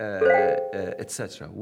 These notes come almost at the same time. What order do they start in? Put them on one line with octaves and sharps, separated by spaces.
A4 C5 F5 G5 G#4